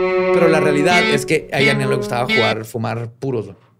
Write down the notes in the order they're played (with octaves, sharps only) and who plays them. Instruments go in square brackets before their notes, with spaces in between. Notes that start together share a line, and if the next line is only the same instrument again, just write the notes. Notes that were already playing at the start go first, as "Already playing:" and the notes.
Already playing: [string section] F#3
[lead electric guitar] A3
[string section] G#3 [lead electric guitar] A3
[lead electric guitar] A3